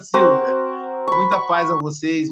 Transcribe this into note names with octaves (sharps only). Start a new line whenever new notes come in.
C4 F#4 A#4
B5 C#6
C#6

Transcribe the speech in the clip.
Silvia? Muita paz a vocês,